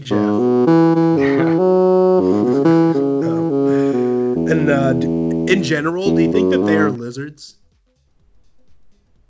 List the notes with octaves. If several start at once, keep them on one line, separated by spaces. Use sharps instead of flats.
G#2
B2
E3
E3
C#3
E3
F#3
F#2
G#2
B2
C#3
E3
C#3
E3
C#3
B2
E2
E2
F#2
G#2